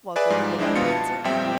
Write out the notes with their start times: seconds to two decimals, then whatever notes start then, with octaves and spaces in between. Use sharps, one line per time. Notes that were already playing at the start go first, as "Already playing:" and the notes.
0.16 G#4 B4 D5 E5 G#5 D6
0.30 G#2 F3 G3
0.58 F3 G#3 D4 E4 C5 D#5
0.76 D#2 B2 B3 F4 C#7
0.90 A5
1.24 F2 A#2 G3 C4 E5 G5